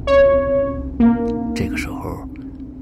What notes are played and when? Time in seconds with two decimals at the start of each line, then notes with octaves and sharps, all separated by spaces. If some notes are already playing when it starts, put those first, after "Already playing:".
0.07 C#5
1.00 A#3